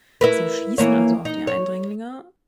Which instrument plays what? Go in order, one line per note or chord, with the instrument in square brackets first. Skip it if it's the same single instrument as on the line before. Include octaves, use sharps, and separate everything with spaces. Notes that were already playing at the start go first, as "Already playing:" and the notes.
[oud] E4 A#4 B4
E3 A#3 C#5
D#4
C#5